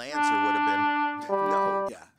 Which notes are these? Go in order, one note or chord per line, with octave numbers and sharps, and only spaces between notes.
D4
G3